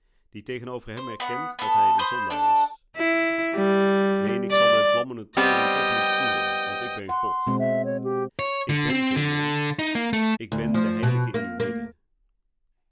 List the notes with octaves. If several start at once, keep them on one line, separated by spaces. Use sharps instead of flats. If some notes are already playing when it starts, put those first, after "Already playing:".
C5
B3 F#5
B3 A4
C5 B5 C6 D#6
D4 A4
E4
G3
D5
G3 B3 C4 D#5 G5
F#5 C6
B2 G#3 C4
E5
C#5
G4
C#5
D3
C4
D3
D#4
A#3
A3
D2
F3
B2
A#3
A#3